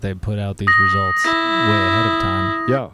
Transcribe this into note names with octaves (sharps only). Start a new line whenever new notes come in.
D#6 A#6
E4 A#6